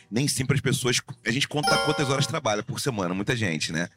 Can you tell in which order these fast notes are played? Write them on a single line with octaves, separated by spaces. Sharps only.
G5 A#4 C#5 C6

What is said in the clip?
Nem sempre as pessoas. A gente conta quantas horas trabalha por semana, muita gente, né?